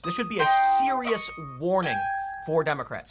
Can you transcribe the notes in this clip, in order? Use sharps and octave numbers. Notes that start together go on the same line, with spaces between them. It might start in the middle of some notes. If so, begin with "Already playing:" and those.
D#6
D#4 G4 G5 C6
D#5 E5 C#6
G5 G#5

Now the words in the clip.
this should be a serious warning for Democrats.